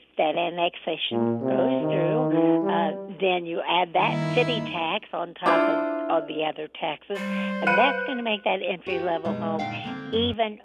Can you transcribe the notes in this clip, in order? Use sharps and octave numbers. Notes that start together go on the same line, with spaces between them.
A#2
C3
D#3
E3
G3
G2 D#3 A#3 D#4 E4
D4 E4 F4 C5
G3 C5
B4 F5 F#6 C#7 D#7
F#4 G4
B2 G#3 D#4
A#2 D3 F5 G5
D3 A#3 C4
F#2 C#4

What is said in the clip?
that annexation goes through, uh, then you add that city tax on top of all the other taxes, and that's going to make that entry level home even